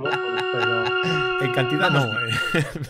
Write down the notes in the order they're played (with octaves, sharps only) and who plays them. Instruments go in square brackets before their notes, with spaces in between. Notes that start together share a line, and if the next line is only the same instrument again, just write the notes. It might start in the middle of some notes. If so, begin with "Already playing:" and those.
[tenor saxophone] F#4 [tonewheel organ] F6